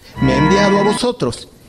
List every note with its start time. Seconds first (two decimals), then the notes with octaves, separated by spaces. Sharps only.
0.17 C2 D#3 A#3 B5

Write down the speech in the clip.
me ha enviado a vosotros